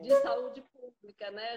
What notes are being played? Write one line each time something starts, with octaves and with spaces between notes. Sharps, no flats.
C#5